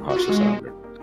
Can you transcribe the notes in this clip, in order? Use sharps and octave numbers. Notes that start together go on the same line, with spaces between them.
F#4
F4
F#4
G#3